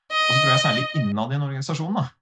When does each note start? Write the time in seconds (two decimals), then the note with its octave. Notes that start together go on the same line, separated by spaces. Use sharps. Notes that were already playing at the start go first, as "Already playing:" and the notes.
0.11 D#5